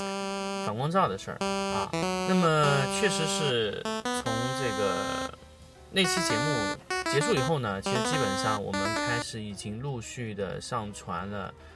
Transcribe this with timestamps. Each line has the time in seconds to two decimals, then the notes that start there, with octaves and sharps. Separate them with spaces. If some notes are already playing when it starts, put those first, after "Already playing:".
Already playing: G3
1.41 G3
1.93 E3
2.02 F#3
2.64 G3
3.85 A3
4.05 B3
4.26 C4
6.04 F#4
6.17 E4
6.30 D4
6.90 F#4
7.06 E4
7.21 D4
7.37 C4
7.86 G3
7.95 A3
8.05 B3
8.13 C4
8.73 D4
8.85 E4
8.96 D4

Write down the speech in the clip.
反光照的事儿啊。那么，确实是从这个那期节目结束以后呢，其实基本上我们开始已经陆续的上传了